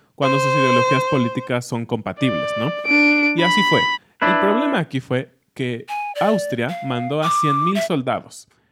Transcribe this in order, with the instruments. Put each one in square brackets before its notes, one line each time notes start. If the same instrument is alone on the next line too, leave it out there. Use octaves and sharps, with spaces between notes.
[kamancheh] C5
[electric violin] D5
D4 D7
B5
[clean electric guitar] D4 E4 B4
[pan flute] G#5
D5
F5
D6
E5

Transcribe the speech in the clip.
cuando sus ideologías políticas son compatibles, ¿no? Y así fue. El problema aquí fue que Austria mandó a 100.000 soldados.